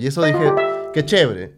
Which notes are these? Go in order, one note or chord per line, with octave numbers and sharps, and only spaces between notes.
D#5
F4
G4
E5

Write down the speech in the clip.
Y eso dije, qué chévere.